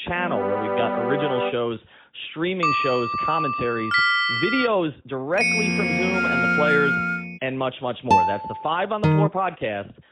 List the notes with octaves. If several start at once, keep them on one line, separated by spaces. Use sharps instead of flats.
G3 B3
D6
F6 B6
F2 F3 A#3 C#7 D#7
F6
A5
D#3